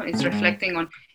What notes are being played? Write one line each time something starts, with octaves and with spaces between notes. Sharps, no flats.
A2
C#3
F2
G#2